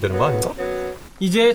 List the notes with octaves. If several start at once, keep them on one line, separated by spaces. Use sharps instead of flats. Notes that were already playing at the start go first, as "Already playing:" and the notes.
C#3 F#3 B3
F#2 F#3 B3